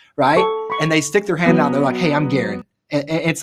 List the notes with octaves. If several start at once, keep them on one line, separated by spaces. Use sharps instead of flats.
A4 C#6
B5 C#6
F#3 B3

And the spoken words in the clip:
right and they stick their hand out they're like hey i'm garen and, and it's